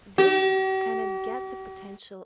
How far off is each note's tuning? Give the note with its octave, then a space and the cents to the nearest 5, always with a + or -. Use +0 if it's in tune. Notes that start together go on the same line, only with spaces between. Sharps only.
G4 -45